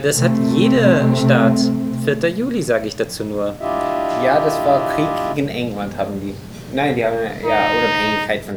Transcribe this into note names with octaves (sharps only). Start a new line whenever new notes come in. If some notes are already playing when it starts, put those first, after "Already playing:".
C3 A3 C4
D4 E4 F4 G4 D#5 E5
D#4